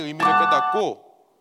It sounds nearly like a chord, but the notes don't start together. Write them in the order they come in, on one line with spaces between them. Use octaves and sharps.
A5 D6 F#5